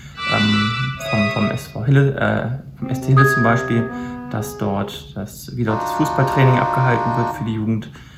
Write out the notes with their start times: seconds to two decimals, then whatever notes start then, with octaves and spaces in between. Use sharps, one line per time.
0.19 D6 E6 F#6 B6
1.00 C#5 E5 D#6
2.81 C4
3.01 C3
3.17 D#6 G#6
3.89 B3
4.39 G#4
5.68 D4 D#4 F4 F#4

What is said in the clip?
ähm, vom, vom, SV Hille, äh, vom ST Hille zum Beispiel, dass dort das, wieder das Fußballtraining abgehalten wird für die Jugend.